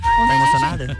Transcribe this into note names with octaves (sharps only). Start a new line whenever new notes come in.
A#5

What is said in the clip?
Tá ontem a gente- emocionada?